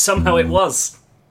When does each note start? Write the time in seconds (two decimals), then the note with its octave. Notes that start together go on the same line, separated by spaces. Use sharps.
0.17 E2